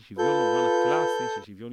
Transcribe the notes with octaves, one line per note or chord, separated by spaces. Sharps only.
F4 A4 B4 G6